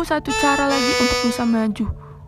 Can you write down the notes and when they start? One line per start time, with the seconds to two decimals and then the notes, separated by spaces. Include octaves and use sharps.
0.29 A4
0.70 B3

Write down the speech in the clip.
satu cara lagi untuk bisa maju